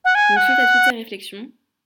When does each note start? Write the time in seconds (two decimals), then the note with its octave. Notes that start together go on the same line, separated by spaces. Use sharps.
0.05 F#5
0.15 G#5
0.36 F#5